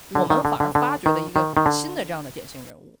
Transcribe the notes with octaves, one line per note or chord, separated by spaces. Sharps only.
D3
D#3
D3
D3
D3
D#3
D#3
D#3
D3